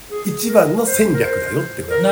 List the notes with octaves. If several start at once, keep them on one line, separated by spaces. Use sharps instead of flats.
G#4
A#4
C5
A#4
C5
A#4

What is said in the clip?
一番の戦略だよってことだ。